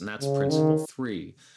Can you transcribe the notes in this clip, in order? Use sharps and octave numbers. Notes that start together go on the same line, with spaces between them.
C#3
D#3